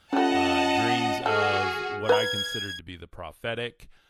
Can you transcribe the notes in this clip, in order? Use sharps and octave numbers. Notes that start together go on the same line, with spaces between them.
G3 A3 C#4 F4 D#5 F#5 A5
A3 F#4 G#4 A4 F6
B4 A#5 G#6